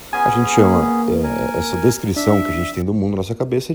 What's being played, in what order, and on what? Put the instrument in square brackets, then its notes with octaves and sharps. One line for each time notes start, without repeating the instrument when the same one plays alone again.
[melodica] B3 C#4 G#4 [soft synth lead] G#5
[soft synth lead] A#3
[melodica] A#4 G#5
[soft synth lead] D4 [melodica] E5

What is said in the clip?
a gente chama é, essa descrição que a gente tem do mundo na nossa cabeça